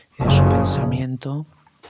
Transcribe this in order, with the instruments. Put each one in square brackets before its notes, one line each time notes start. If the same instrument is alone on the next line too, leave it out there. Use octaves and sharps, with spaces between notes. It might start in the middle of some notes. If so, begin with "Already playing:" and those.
[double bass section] F#1 F2 C#3